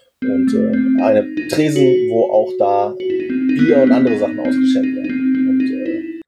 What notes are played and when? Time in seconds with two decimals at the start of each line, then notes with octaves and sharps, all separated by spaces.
0.22 C4
0.47 A3
0.73 C4
0.99 D#4
1.37 D#4
1.76 F#4
3.00 F#4
3.10 E4
3.20 D#4
3.30 C4
3.49 D#4
3.59 B3
3.68 C4
3.87 B3
4.07 D#4
4.45 C4
4.83 D#4
5.04 D#4
5.09 C4
5.35 C4
5.60 D#4
5.86 E4